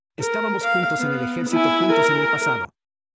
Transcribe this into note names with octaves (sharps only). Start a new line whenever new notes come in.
A#4
F5
B3
E4 G#5
A#4